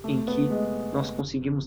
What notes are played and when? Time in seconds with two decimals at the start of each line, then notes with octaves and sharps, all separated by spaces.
0.04 A3
0.28 B3
0.50 G#3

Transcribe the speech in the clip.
em que nós conseguimos